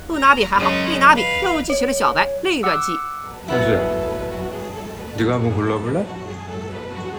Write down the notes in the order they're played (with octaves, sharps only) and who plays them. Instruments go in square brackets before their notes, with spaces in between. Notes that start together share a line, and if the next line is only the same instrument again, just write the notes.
[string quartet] A#5
F#2 C#3 G#3 C#4
B4 F5
[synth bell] C#5
[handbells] F#5 D6 E6
[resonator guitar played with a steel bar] F#3 B3 E4